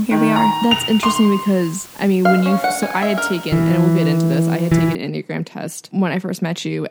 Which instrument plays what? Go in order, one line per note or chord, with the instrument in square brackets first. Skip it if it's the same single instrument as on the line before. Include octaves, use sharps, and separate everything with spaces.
[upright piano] D#3
A#5
F7
C6
[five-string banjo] F5
C#4
F#5
G#5
E5
A#4
[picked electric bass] E3
E3